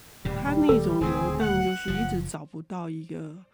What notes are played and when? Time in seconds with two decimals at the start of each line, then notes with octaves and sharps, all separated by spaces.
0.25 D#1 A2 C#3 G3
0.69 D#1 D#2 A4
1.01 D#1 D2 A3 C4 G#4
1.41 F#5
1.88 F#1 F3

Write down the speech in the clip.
他那种游荡就是一直找不到一个